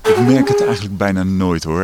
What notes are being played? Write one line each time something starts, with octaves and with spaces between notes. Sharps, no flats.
A4
F#4
G#4
C#4
G#4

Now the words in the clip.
Ik merk het eigenlijk bijna nooit hoor.